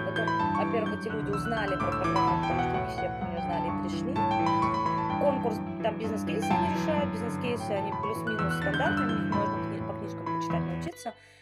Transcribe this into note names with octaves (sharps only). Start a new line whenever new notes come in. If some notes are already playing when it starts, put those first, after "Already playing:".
Already playing: A2 E3 G6
E3 G6
B5
G2 A5
C#6
E3
C#6
F#2 G6
D3 F#6
E2 E6
F#6
D3 G6
E6
A2 D6
E6
E3 D6
B5
E2 A5
G5
B2
F#5
A2 F#5
E3 F#5
F#2 F#5
G5
D3
A5
G2 C#6
E3
A2 A5
G5
E3
B5
A2 C#6
B5
E3 B5
A5
G2 G5
A5
E3
G5
F#2
E3
G2
E3
G5
F#2 A5
E3
F#2
D3
A2
G5
E3
A5
A2 B5
C#6
E3
F#6
E2 E6
F#6
D3 A6
G6
G2 F#6
E6
E3 G6
A2 B5
E3
A2
E3
E3 B5
E2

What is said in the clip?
Потом, во-первых, эти люди узнали про программу, потому что не все про нее знали и пришли конкурс, там бизнес-кейсы они решают, бизнес-кейсы, они плюс-минус стандартные, в них можно кни- по книжкам почитать, научиться.